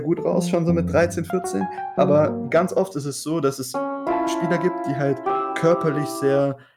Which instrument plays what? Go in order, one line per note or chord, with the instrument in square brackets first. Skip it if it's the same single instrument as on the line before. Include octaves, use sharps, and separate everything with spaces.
[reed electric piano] A4
F3
F2
G2
F5
F#4
G#5
G5
F#3
G#2
A#3
[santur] C#4
[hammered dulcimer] E4 [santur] F4 A5
[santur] G4 E6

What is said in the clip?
gut raus, schon so mit 13, 14. Aber ganz oft ist es so, dass es Spieler gibt, die halt körperlich sehr